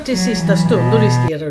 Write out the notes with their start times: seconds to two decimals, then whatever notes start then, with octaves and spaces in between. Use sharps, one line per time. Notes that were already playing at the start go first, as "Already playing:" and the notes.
0.12 F#3
0.40 E3
0.69 B2